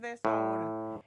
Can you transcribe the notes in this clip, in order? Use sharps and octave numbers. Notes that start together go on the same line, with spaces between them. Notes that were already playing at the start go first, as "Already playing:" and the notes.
A2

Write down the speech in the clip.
de eso ahora.